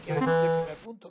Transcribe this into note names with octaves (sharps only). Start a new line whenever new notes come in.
D#3
D3
C4
E3